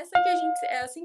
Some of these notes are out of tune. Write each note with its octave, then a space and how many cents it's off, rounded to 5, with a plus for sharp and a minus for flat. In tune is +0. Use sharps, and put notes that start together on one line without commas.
F5 +35